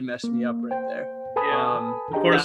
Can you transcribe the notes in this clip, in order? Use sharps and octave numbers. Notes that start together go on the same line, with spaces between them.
A#3
C5 G5
A4 B4 G#5 A5 B5 D#6
D4 G4 G#4 D#5 G5 A#5